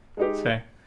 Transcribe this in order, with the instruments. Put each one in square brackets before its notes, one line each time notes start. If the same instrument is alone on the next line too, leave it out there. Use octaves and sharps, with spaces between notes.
[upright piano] G#3 D#4 G4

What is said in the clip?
sí.